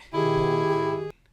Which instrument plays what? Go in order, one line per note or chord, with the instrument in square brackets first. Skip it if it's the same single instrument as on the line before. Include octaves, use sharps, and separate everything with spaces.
[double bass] D#3 [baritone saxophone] E4 [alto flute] G4 [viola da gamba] G#4